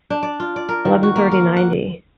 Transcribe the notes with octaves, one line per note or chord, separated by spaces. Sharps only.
D4
D5
F4
D5
A#4
D#3
F#4
A#3
A#4
F#5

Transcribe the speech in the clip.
113090.